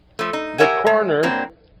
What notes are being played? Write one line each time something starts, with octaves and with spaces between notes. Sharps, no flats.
F3 A3
D#4
G4 A#4 C#5 E5 F#5 G#5
G#3
G2 F#3 A#3 C4